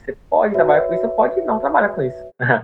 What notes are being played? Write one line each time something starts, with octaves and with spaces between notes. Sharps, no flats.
F#4 B4 C#5 E5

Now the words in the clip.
Você pode trabalhar com isso ou pode não trabalhar com isso.